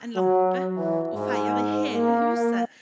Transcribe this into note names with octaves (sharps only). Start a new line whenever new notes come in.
F#3
E3
G#2
A#3